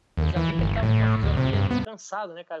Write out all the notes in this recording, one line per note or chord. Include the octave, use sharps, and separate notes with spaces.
D#2
E3
G1
A2
D2
C3
G2
B3